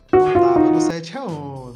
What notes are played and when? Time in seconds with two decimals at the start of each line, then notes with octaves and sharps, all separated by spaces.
0.13 F#4
0.35 F4
0.56 D#4